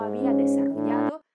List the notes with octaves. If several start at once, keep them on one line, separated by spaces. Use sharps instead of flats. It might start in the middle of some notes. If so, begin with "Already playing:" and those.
Already playing: G#2
C#4
A2 D4